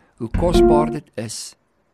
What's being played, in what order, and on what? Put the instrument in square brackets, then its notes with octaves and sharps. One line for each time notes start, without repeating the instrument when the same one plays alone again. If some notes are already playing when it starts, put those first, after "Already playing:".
[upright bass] B3
[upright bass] A#3 [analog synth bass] F4